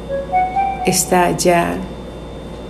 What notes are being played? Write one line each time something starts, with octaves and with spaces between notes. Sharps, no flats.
C#5
F#5
G5
F#5